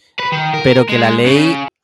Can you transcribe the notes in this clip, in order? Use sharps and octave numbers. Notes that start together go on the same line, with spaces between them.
B4
D#3
A#4
G#3
C#3